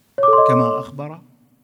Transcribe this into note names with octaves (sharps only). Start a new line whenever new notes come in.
A4 C#5 D#5 C6 D6